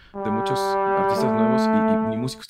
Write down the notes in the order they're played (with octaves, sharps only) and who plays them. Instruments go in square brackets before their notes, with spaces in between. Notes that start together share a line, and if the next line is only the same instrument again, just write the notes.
[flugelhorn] G3
A3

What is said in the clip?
de muchos artistas nuevos y, ni músicos